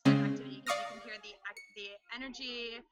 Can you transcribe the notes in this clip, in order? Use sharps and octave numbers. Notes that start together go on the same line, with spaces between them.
C#3 G#3 C4 C#4
D5 F5 C#6 D#6 F6 A#6
C#7